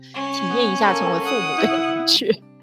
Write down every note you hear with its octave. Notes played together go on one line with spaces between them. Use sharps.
C#4
B3
A#3 A4
F#5 D#6
E4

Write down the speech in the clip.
体验一下成为父母的感觉，